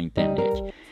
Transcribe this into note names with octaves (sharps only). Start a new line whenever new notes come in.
G3 D#4
A#4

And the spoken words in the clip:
internet,